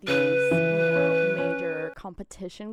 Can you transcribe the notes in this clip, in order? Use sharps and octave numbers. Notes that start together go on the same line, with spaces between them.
C#3 B4
E3
C#4
C#4